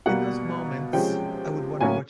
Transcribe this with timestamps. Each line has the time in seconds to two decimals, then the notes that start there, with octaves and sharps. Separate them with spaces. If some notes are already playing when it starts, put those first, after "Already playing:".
0.06 B2 G3 A#3 F#5
0.93 C3 F3 G#3 C#4 G5
1.81 A2 F#3 A#3 C#4 G#5